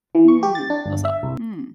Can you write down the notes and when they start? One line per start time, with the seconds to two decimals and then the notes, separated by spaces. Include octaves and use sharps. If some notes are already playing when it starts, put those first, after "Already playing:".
0.15 E3
0.28 C#6
0.43 G4
0.55 A6
0.70 D4
0.86 G1
1.05 E5
1.23 C2